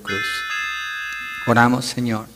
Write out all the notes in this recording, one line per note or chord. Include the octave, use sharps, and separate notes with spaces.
E6 F#6 G6 A6 C7 D#7
D#6 G#6 A6 C7 E7